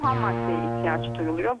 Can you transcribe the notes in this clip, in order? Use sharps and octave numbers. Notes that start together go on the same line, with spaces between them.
A#2